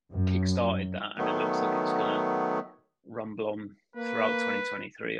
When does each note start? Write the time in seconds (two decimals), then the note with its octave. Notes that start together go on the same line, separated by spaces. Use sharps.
0.12 F#2
1.18 D#3 F#3 A3 B3
3.96 A#3 B4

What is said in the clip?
kick-started that, and it looks like it's going to rumble on throughout 2023.